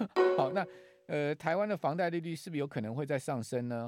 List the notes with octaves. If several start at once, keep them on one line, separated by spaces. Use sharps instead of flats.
F#4 B4 C#5